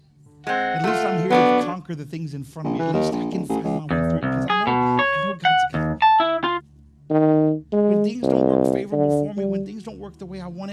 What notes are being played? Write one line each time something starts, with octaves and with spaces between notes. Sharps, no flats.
G#3 C4 F#5
A3 F4
F#3 B3 D4 D5
A#1
E3
D#2
A#1
D1
A1
C#2
E2
C2
G#4
B2
C#5
F#5
D#2
A5
E4
F4
D#3
G#3
C2
D3
G3